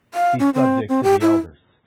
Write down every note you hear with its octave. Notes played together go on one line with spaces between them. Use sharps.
F5
C#4
C4
C4
G4
E4